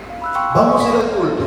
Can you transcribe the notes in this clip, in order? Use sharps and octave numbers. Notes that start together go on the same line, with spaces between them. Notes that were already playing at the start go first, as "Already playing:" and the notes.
F5
B5 E6 F#6
F5 G5 C6 C#6 E6
G#5
A4 D5 G#5 C#6 D#6
B6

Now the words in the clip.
vamos a ir al culto.